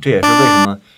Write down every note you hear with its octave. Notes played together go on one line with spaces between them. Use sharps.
D4 D5